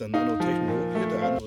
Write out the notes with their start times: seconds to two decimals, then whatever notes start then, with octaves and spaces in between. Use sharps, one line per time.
0.14 D#4 F5
0.40 F3
0.68 A#2
0.95 A3
1.22 C4 F5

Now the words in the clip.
der Nanotechnologie, der andere